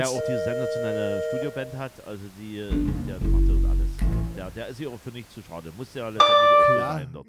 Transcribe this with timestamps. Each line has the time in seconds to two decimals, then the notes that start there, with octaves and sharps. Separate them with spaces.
0.15 A#4 D#5
2.70 B3 D4
2.85 D#2 C3
3.21 F#1 E4
4.01 A1 F3
6.20 D5 D6